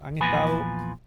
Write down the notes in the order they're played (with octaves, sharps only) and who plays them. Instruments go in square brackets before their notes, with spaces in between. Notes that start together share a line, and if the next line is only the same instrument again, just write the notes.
[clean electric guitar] E2 A#2 F3 B4 G#5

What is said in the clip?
han estado